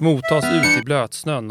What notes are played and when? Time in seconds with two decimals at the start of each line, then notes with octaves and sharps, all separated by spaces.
0.24 E5
0.42 B3 E5 F6
0.63 E3 D4 G6 C#7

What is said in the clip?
mottas ut i blötsnön